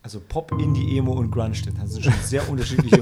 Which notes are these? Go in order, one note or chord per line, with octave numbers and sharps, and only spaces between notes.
F2 A2 D#3 C6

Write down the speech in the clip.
Also Pop, Indie, Emo und Grunge, das sind schon sehr unterschiedliche